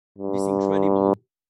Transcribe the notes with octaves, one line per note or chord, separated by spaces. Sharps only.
G2